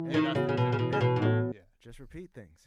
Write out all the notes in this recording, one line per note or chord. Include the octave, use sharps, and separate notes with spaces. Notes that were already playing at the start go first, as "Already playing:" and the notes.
Already playing: E3
D#3
C#3 B3 F#4 C#5
C#3
B2
C#3
B2 E3
C#3
B2
G#2
A2 B3 F#4 C#5